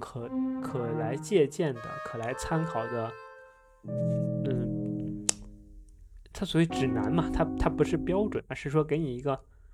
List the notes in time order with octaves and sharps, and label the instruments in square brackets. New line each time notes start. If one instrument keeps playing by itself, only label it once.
[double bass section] C4
D#3
[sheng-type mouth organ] C#5 D#5
[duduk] A4 [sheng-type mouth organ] C5
[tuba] G#2 [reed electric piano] B2 E3 D5
[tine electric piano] F2 C4 D#4 F#4 F#5 C#6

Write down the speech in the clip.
可可来借鉴的、可来参考的，嗯，它所谓指南嘛，它它不是标准，而是说给你一个